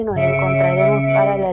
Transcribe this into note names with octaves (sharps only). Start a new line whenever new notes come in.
C#3 E5 C#7 D7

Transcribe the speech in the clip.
y nos encontraremos para la